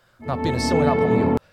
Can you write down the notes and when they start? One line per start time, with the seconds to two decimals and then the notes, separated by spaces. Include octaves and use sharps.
0.25 E2 B2 G3 A#3 C#4 A4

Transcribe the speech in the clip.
那变得身为他朋友，